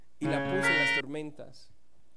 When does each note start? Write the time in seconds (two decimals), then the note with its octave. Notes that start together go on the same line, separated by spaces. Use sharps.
0.23 C#3
0.63 A#4 F6 F#6 B6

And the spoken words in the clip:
y la puso en las tormentas